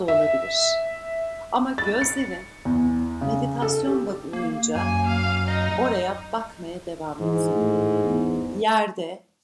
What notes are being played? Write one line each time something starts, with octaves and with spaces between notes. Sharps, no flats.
E5
A6
C#7
E2
C#3
A4
G4
A#3
F#2 A#3 G#5
F5
D#4 D#5
G#2 E3
A2
E2